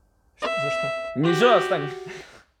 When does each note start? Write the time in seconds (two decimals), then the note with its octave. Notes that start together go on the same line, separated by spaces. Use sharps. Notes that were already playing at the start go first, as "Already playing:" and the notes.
0.42 E5
1.23 F#4 G4